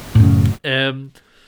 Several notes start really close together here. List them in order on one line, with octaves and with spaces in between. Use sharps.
A2 F#2 C#3